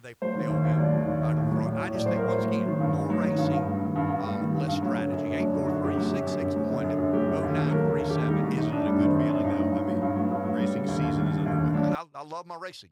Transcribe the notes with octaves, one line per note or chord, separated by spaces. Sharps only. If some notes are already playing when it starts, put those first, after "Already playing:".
F#3 C5
D#3
D#2
D#2
F#3 D5
D#3
D#2
D#2
A2
F#3
A2
F#3
A2 D5
F#3 C5
A#4
A2 C5
F#3
F#3
D#3
G2
G2
F#3 D#4
D#3
G2
G2
G3
D#3
G2
G2
G3
D#3
G2
G2
F#3
D3
F#2
F#2
F#3 D4
D3 D#4
F#2 F#4
F#2 G4
F#3
D3
F#2
F#2
F#3
D3
F#2
F#2
F#3 G4
D3
D#2
D#2
A4
F#3 A#4
D3 A4
D#2
G4
D#2
G3 D#4
D#3 F#4
F#2 D#4
F#2 D4
G3 D4
D#3
C4
F#2
D4
F#2
G2 D#4
F#3
G2
F#3
G2
F#3
G2
F#3
G3
D3
D#2
D#2
G3
D3
D#2
D#2
F#3 D4